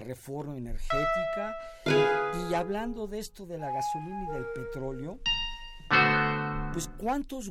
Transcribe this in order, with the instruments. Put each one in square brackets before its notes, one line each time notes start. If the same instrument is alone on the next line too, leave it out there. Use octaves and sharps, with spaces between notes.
[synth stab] E5
[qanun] G#4 B4 F5
[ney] G#5
A#4
[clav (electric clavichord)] A#5
D3 A3 B3 F#4 C5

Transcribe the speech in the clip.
reforma energética y hablando de esto de la gasolina y del petróleo, pues cuántos